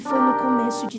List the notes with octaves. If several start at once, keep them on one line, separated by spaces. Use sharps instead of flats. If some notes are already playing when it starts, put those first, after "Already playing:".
D4
A#4
G4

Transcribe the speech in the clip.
foi no começo de